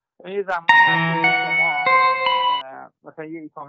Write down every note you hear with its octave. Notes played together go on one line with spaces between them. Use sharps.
A#5
E3
F#5
C5
B5